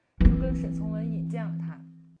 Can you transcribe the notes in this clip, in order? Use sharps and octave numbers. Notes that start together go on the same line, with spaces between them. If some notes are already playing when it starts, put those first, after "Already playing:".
E3 C4